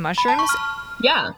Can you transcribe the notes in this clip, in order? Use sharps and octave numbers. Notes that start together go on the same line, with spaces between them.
B5
A5
C#6
F6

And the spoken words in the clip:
mushrooms? Yeah.